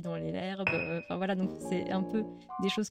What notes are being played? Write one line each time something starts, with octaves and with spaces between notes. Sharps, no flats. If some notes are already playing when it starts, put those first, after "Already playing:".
D5
D#7
D#2 G#4
A#1 C#5 G#5
F#5 C6 D6